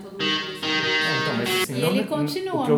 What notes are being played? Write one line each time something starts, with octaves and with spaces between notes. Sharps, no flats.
D#3
D#3
D#3
F#3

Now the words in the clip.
Todo mundo falou sobre isso. É, então, mas assim, Ele continua, eu...